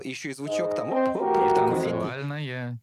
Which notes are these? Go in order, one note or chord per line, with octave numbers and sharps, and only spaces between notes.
G#2 D#5
C4
E3 A3 F#4 G4 A#4
F2 G#3